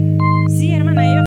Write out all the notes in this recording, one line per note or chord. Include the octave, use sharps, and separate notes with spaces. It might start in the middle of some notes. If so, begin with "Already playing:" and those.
Already playing: G#2 D#3
C6
F5